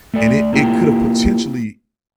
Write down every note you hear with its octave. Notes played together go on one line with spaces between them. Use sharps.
A3 A4 D5
A#3 E4 F4 G4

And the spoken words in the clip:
and it it could have potentially